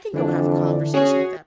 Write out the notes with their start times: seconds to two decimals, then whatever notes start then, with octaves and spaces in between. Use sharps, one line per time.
0.14 F2 D3 E3 D4
0.94 C#4 F#4 G#4 C#5